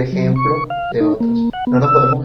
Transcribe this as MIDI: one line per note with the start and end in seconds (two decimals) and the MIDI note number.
0.12 0.33 54
0.36 0.64 85
0.70 0.91 77
1.00 1.13 63
1.20 1.50 58
1.53 1.65 78
1.67 1.79 59
1.84 2.13 88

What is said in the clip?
ejemplo de otros. No nos podemos